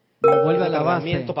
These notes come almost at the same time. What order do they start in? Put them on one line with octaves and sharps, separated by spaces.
A#4 G5 C#5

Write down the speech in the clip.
No, vuelve a la base.